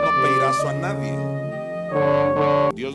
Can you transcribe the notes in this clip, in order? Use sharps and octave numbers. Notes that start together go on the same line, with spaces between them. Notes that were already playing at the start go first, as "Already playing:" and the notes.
Already playing: D5
C3
C#3 D#5
D3 C#5
D3 C#5